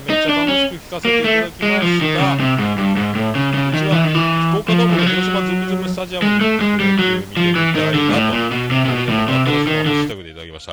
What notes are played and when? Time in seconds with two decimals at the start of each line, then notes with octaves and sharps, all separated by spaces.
0.10 D#4
0.29 D4
0.48 C#4
1.05 A#3
1.24 A3
1.62 G#3
1.82 F3
2.01 D#3
2.20 C#3
2.40 C3
2.58 G#2
2.78 G2
2.97 G#2
3.15 A2
3.35 C#3
3.54 C#3
3.74 D#3
3.92 E3
4.04 D#3
4.15 E3
4.68 F3
4.90 E3
4.99 F3
5.07 F#3
6.22 G#3
6.41 A3
6.61 G#3
6.80 G3
6.99 F#3
7.37 F3
7.56 E3
7.75 D#3
7.94 D3
8.09 G#2
8.14 A2
8.33 A#2
8.51 B2
8.71 C3
8.85 C3
8.90 B2
9.09 A2
9.28 C3
9.47 D3
9.67 D#3
9.86 D3